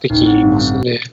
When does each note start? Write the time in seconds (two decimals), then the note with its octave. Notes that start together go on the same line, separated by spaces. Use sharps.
0.10 A1 D#4
0.26 C4
0.42 G2 D3 C4
0.58 C4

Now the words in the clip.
できますね。